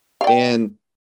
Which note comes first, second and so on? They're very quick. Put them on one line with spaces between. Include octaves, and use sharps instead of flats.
F5 D5 G5